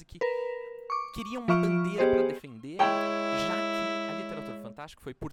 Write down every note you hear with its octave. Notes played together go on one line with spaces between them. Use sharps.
A#4 B4
C#6 D6
F3 F4 E5 C#6 F6 D7
B3 G4 G#4 C5 D#5
G#3 E4 C#5 G5